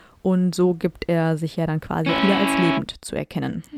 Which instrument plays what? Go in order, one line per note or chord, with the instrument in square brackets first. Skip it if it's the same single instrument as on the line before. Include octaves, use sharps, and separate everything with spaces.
[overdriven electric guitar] C#4 E4